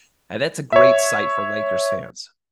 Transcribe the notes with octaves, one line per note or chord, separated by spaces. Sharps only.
C#5 E5